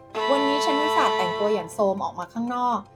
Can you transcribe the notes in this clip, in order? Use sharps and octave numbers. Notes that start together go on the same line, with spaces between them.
A3 B5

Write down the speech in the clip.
วันนี้ฉันนุสา์แต่งตัวอย่างโซมออกมาข้างนอก